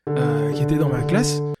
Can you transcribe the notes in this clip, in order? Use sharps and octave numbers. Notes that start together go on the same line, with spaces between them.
D3
D3
D3